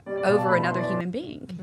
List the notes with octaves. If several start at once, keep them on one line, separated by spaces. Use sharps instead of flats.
G3 D5
D5
B2 F5
A5
A3 B5
C6
E3
D5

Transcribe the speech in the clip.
Over another human being